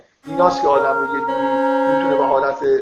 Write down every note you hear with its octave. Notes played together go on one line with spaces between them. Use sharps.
C#4
G#5
A#4 A#5
C#4 C5
A#5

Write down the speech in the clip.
ایناست که آدم رو یه جوری می‌تونه به حالت